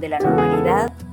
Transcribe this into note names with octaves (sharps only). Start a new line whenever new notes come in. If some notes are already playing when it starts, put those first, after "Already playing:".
G4
C#3 E3 G#3 B3 F#4
A4
G#4
A4
A#4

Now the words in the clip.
de la normalidad,